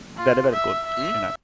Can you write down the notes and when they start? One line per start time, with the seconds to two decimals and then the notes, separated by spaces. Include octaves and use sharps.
0.17 F4
0.52 E5
0.85 E5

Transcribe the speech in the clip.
väldigt, väldigt god. Mm. I den här.